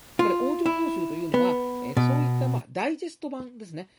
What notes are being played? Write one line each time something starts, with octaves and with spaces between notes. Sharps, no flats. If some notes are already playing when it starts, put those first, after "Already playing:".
F4
E4
B3
B2